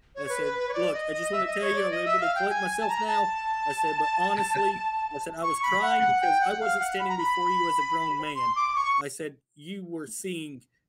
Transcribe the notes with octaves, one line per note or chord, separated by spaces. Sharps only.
C#5
B4
B4
B4
C#5
D5
D#5
D#5
E5
D#5
C#5
D5
D#5
E5
F5
G5
G#5
G#5
A5
A#5
A5
C#6
B5
F#5
F#5
G5
F#5
F5
F#5
B5
A#5
B5
C6
D6
C#6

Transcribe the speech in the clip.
I said, Look, I just want to tell you, I'm able to collect myself now. I said, But honestly, I said, I was crying because I wasn't standing before you as a grown man. I said, you were seeing